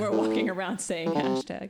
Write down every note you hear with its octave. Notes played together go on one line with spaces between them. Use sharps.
A2
E3
D3
C3